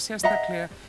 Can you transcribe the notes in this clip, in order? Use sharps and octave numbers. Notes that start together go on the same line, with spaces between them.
D#5 E5 F#5 A#5